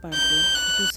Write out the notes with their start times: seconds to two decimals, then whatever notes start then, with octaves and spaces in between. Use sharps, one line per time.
0.14 G6
0.54 F#6